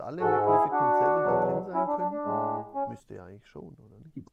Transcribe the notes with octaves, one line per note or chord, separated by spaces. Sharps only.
G#2 G#3 F#4 A4
E4 G#4
D4 F#4
E2 B2 F#3
C#4 E4
D4
D4
D4
A2 G#3
C#4